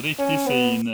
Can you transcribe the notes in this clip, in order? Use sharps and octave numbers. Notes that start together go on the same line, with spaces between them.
C#4
B3